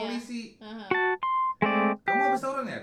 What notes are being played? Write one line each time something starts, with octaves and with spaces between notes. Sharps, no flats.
F#4 A5
C6
G#3 A3 C4 D5
G4